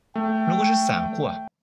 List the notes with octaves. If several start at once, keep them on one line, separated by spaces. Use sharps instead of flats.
A3 G5